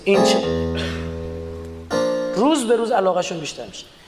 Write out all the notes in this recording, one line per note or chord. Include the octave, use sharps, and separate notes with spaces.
F3 G3 A3 C4 G#4
E2
F3 A#3 D4 F4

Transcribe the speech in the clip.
این چهره. روز به روز علاقهشون بیشتر میشه.